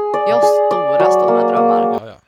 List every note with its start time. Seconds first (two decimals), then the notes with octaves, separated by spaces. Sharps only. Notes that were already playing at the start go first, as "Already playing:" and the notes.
Already playing: G#4
0.14 D5
0.43 G#4
0.71 D5
1.00 F#3
1.28 A#3
1.56 A#3